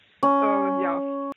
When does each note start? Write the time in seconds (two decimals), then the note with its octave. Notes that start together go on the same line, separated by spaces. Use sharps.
0.23 C#4